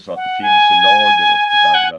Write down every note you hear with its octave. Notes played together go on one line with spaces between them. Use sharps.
F#5
G#5
G#5
F#5